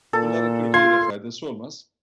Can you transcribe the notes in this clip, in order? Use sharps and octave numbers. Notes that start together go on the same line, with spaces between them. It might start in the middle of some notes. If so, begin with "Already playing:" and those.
A#2 A4
F4 C6 G#6